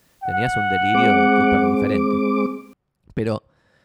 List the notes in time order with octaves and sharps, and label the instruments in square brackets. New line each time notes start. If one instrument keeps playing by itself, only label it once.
[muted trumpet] F#5
[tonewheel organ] G#3 C4 D6